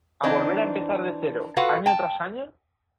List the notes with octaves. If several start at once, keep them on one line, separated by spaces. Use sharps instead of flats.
E3 C4 D4 D#4
F4 F#4 A4 B4 F5 F#5
G5 A5